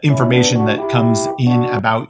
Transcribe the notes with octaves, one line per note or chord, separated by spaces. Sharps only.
C#4 E4
B3 D4
D4 F#4
E4 G4
D4 F#4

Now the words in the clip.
information that comes in about